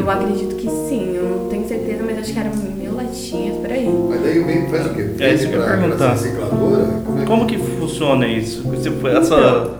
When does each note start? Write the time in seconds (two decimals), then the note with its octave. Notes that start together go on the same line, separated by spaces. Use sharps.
0.13 F#3 A#3 D#4 F#4
0.66 D#3 A#3 D#4
1.20 F#3 A#3 F4
1.73 A#2 F#3 C4 F4
2.26 C#3 A3 C#4
2.79 A#2 F#3 C4
3.32 F3 A#3 D#4
3.86 A2 F3 C4 F4
4.39 C#3 F#3 C4
4.92 A2 F#3 A#3
5.45 D#3 F#3 A#3 D#4 F#4
5.98 C3 D#3 A#3 C#4 F4
6.51 C3 F3 A3
7.05 C#3 A3 C#4 F#4
7.58 C3 F#3 A#3 F4
8.12 F3 A#3 F4
8.65 C3 D#3 A3 C4 F#4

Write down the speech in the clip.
Eu acredito que sim, eu não tenho certeza, mas acho que eram mil latinhas por aí. Mas daí vem, faz o quê? É isso que eu ia perguntar. recicladora? Como, é Como que funciona isso? Você foi- Essa Então.